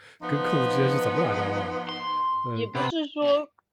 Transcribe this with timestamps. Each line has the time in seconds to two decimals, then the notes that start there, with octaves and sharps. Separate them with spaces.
0.22 F3 B3 D#4
1.89 C6
2.75 C3 B3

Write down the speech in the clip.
跟客户之间是怎么打交道的。也不是说